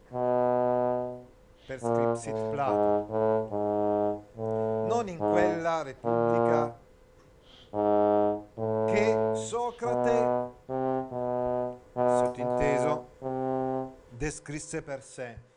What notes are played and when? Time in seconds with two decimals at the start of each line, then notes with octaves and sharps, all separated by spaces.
0.13 B2
1.82 A#2
2.25 A2
2.67 G#2
3.10 A2
3.52 G#2
4.37 A2
5.20 G#2
6.05 A#2
7.74 G#2
8.59 A2
9.86 B2
10.70 C3
11.12 B2
11.97 B2
12.38 B2
13.23 C3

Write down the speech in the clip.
per scripsit Plato. Non in quella repubblica che Socrate, sottinteso, descrisse per sé,